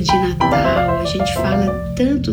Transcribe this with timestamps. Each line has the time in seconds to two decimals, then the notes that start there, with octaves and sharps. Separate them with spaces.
0.09 G5 B5
0.40 E2 C3 E3 G5 B5
0.52 D5 F5
0.64 C5 E5
0.76 D5 F5
0.88 C5 E5
1.05 D5
1.20 D5 F5
1.36 C2 B2 C5 E5
1.52 D5 F5
1.67 D5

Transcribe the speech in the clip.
de Natal, a gente fala tanto